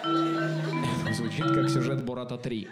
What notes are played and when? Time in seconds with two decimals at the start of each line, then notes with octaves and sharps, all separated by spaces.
0.03 D#3 E4
0.38 D#3
0.73 B3
1.07 G3
1.41 C#3 E4
1.76 C#3